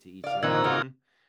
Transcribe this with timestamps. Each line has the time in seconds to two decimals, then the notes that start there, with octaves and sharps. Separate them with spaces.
0.24 D5 F5
0.43 F2 A#2 D#3 C4 D#4 B4 E6 G#6
0.64 G#2 D#4 F4 F#4 A#4